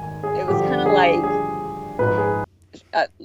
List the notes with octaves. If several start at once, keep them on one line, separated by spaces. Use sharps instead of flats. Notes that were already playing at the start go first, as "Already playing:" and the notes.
Already playing: G#2 D#3 G#5
G#4
G2 D3 F3 G4
G#4
G#4
G#2 F3 B4
G#4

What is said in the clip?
it was kind of like uh,